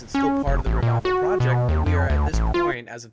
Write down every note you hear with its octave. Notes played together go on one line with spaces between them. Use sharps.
C#4
F1
A1
A#2
F#4
B2
D#2
F2
D2
A1
F4